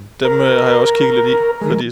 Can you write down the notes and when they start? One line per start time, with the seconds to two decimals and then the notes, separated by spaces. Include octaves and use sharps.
0.25 A#4
1.61 G#3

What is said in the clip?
dem øh, har jeg også kigget lidt i, fordi mm.